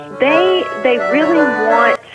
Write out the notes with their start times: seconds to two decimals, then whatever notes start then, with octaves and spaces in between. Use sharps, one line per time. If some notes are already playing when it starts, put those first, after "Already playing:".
Already playing: D3
0.11 C#4
0.29 G#3 C#5 E5
0.46 B2
0.64 B2
0.82 D4
0.99 F#3 E5
1.10 D5
1.17 D3 C#5 E5
1.34 D4 B4 D5
1.52 B3
1.69 B3 C#5 E5